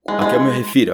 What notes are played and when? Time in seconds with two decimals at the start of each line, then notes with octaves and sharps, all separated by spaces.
0.08 G#3
0.22 G#3